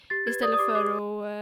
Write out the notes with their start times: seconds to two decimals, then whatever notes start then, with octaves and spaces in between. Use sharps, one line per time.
0.10 G4 A6
0.27 B4 G#6
0.43 D5 D#6
0.54 D#6
0.59 G4 D6
0.75 G4 D6